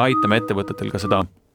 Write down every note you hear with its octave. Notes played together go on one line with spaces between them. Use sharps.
D#4 D#6
B4
B4
D4 D6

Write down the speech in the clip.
aitame ettevõtetel ka seda